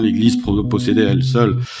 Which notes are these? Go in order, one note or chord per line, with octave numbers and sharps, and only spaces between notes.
A#3
B3
F1
B2
B3
C3
B2